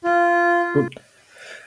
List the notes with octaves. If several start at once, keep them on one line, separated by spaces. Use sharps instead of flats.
F4